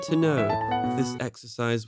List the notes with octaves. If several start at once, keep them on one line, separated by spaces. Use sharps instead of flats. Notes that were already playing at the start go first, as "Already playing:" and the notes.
Already playing: C#5
E3
A2
A2 E5
A5
A2
A5
B3 F#5
B2
B3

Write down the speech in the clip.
to know if this exercise